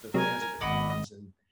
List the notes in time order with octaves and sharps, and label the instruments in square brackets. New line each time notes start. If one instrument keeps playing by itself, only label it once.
[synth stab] C3 F#3 G#3 [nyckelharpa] A#4 G#5
[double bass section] G#1 [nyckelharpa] D#5 [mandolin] F#5 B5 D6